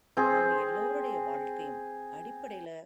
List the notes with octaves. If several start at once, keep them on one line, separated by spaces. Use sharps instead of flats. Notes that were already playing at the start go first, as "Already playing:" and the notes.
C4 G#4